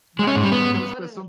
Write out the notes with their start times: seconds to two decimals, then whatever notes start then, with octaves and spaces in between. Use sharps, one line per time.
0.19 G#3
0.27 C#4
0.35 G#2
0.44 G3
0.52 B3